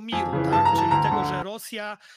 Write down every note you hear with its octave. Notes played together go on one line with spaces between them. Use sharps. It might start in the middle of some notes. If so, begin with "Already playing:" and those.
F2 G#5
C#3 E3
G2 A5
A#5
E3
A5
D2 A#5
A5
D3